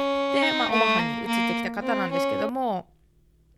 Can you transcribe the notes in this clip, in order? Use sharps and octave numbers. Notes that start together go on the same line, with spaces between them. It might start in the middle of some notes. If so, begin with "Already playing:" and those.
Already playing: C#4
D#4
A3
A#3
A#3
C4
C#4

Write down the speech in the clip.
で、まあ、オマハに移ってきた方なんですけども